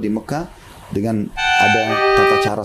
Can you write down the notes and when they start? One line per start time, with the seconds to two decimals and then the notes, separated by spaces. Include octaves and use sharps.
1.37 F#5 G5 A5
1.89 G4 D#5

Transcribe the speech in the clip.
di Mekah dengan ada tata cara